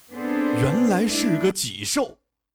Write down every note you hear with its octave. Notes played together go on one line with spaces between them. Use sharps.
B3 C4 D4 G#4 A4 C5
G#3 A3 D4 E4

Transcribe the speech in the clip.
：“原来是个脊兽！”